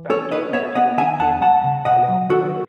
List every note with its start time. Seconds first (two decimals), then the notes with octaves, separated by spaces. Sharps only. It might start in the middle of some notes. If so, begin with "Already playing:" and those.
Already playing: E3
0.10 C#4 A4 C#5
0.31 C#4 B4 D#5
0.53 B3 C#5 E5
0.75 B3 D#5 F#5
0.98 D#3 E5 G#5
1.19 E2 F#5 A5
1.41 G#3 F#5 A5
1.64 C#3
1.85 B2 D#5 F#5
2.08 F#3
2.30 D#3 F#4 A4